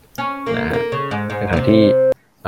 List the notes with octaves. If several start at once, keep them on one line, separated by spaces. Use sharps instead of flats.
C#4
A#3
A#3
C#3
G#2
G#2
A#2
C3